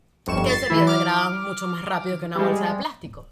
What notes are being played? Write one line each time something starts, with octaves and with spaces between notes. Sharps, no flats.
G1 F2 C#6 E7
A6 C7
E3 E4
D6 F6
G3 G#3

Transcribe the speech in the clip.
que se biodegradan mucho más rápido que una bolsa de plástico.